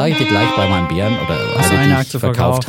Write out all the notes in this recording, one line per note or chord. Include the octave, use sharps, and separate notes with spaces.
D#4
C4
C4
A#4
G4